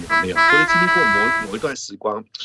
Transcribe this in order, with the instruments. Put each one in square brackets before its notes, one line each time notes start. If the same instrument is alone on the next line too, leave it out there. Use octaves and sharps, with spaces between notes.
[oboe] E4
E4
F4
E4
E4